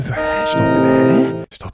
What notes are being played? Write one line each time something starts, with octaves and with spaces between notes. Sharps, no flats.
D#4 A#4 D#5
A2 C3 E3